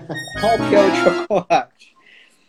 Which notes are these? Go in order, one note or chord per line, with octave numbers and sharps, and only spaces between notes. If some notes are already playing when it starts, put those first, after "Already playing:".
A#6
G#1 D#5 F#6 G#6 C#7
B2 A3 C#4 D#4 C#6
C4 D4 E4 G#5 A#5
F4 E5 F5 F6